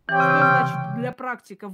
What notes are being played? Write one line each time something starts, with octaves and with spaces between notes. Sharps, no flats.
E3 C4 G4 C#5 G5
C#3
C3
C#3